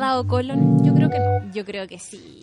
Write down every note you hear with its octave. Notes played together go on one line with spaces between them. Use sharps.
G2
B2 D3 D#3 F#3 A#3 C#4
G2 B4 F#5